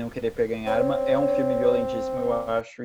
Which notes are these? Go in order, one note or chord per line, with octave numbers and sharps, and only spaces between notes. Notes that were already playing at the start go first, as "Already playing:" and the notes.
C4 C#5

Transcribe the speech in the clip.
não querer pegar em arma. É um filme violentíssimo, eu acho